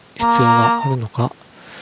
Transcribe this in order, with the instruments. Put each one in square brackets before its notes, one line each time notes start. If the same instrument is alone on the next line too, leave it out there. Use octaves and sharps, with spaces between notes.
[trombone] A#3 [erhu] A#5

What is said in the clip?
必要があるのか